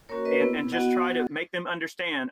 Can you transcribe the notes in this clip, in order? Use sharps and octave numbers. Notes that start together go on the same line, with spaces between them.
A#3 C#4 F#4 A#4 C#5
B4 D#5
B3 E4
B3 F#4 D#5 F#5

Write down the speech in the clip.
and and just try to make them understand.